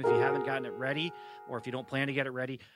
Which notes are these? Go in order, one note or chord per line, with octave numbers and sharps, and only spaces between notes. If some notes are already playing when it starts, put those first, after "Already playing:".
F#4 G#4 A#4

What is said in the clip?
If you haven't gotten it ready, or if you don't plan to get it ready,